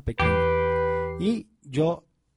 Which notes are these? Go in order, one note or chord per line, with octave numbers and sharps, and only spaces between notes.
E2 E3 G4 B4 C7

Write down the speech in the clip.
pequeña. Y yo,